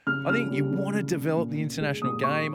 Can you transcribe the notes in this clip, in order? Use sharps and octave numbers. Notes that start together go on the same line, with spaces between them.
C#3 F6
C#3 F6
G3
C#3
C#3
C#3
A#2
A#2
G#3
A#2 D#6
A#2 C#6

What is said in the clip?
I think you want to develop the international game.